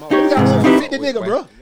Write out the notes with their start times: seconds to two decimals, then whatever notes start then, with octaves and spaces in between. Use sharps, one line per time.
0.11 D#4 G4 C#5
0.37 G#2 C3 E3
0.64 C4 D#4 E4 G4 A#4 B4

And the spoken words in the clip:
more Then we we got room for it 50 nigga, bro.